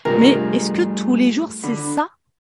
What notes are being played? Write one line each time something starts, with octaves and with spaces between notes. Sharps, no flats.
G2 C3 G3 A3 F4 G#4 A#4
D3 B5